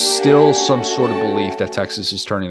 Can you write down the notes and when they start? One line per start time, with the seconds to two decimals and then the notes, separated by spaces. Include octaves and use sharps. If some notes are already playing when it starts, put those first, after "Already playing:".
Already playing: A#3 D4 G4
0.17 F#5 G#5
0.59 A3 C#4 F#4 A4
1.00 G5 A5